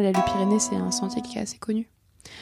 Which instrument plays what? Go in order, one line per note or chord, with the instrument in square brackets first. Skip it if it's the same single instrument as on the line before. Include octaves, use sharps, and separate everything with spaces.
[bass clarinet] B3 [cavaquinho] E4 C#5 [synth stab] G4 [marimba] F5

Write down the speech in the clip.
Là, les Pyrénées, c'est un sentier qui est assez connu.